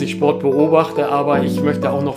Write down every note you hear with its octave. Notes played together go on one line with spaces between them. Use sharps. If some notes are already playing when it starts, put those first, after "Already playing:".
Already playing: G#2 F#3 C#4 E4 A4
B4
B4
A4
A4
G#2 F#3 B3 D4 A4
B4
C#5